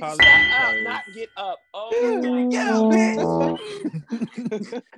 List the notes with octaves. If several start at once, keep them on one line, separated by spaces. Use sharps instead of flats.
B6 G7
B3
A3
E2